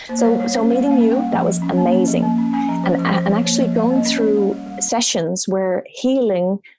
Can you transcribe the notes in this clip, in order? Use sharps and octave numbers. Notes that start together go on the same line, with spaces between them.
A#3 C5
C#5
G3 C5
G3 C#5
C#4 C5
G3 F5
A#3
F5
C#4
G3 G5
F3
F3
C#4
A#3
C#4
F3
A#3
C#4
C#4 G#5
F3 A#5
C#4 C5
F3 C5
F3 C5
F3 C#5
A#3
C#5
F3
G3 F5
A#3
D#5
C#4
C#4 C#5
G3
G3
G3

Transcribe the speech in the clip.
So, so meeting you, that was amazing. And, and actually going through sessions where healing